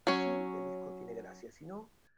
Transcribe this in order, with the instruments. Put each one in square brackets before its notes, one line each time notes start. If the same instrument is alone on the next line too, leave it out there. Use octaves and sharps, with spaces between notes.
[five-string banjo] F#3 C#4